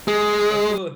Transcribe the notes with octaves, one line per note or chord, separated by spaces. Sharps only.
G#3